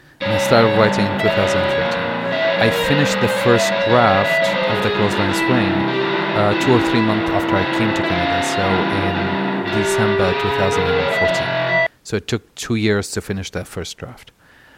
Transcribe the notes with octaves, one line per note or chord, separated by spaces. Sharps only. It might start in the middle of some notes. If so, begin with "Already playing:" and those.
C3 G3 C#5
C#3 G3
E5
C3 E3 G3 C#5
A#2 F3
A#2 F3 E5
C#5
C#5
A#4
A#2 G3 C5
A#2 G3 C#5
E5
C#5
C#3 F3 C#5
C#5
E5
C#3 G3 C#5
C5
G#4
G#4
C#3 G3 F4
F4
E4
C3 E3 G3
G4
C#3 E3 G3 F4
C#3 E3 G3 E4
C#4
E4
A#2 F3
C#3 F3 E4
E4
C#3 F3 F4
C#3 E3 G3
C#3 G3
C#3 E3 G3 G4
C3 F3 G#4
C#3 F3 A#4
A#4
C#5
E5
C3 F3 E5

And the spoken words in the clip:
and I started writing in 2013. I finished the first draft of the clothesline swing uh, two or three months after I came to Canada, so in December 2014. So it took two years to finish that first draft.